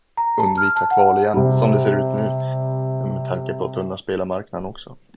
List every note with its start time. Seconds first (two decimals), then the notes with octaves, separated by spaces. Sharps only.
0.17 A#5
0.39 A5
0.58 F6
0.76 A5
0.91 F#5
1.34 C3 G3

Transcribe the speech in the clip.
undvika kval igen, som det ser ut nu. Med tanke på tunna spelarmarknaden också.